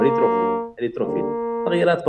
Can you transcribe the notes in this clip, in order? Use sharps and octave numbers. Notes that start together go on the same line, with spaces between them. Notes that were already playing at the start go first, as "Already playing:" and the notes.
Already playing: A#3
G2 F#3
D#2 D3 G3 A#3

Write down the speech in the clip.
retrofit retrofit. تغييرات